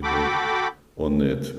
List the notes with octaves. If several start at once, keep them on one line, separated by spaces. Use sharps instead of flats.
F#4 A4 G5 B5 D6